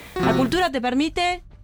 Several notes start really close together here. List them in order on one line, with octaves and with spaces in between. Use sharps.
F#4 F3 C3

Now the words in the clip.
La cultura te permite